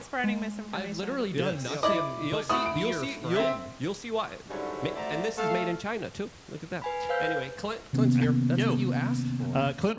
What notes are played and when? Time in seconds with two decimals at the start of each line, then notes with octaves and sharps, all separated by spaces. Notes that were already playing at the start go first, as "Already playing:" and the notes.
0.24 G#3
1.83 E4 D5 D#5 D6
2.49 A3 E4 F#4 D#6
2.66 D7
3.36 C4 E5
4.50 G#2 D3 F#3 G3 C#4 E4
4.95 A3 F#4 C5 D5 E5 A#5
5.38 A3 A4 F5
6.82 B4 G#5 B5
7.09 B4 C5 F5 E6 G6
7.93 C3 D#3 A#3 B3 C#4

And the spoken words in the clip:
spreading misinformation. I've literally done Yes. nothing. You'll, you'll but see. be You'll your see. You'll, friend. you'll see why. Ma- And this is made in China too. Look at that. Anyway, Clint Clint's here. That's Yo. what you asked for. Uh, Clint